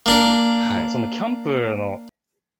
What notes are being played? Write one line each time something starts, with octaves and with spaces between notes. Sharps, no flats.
A#3 D4 A#4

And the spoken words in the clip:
はい。そのキャンプの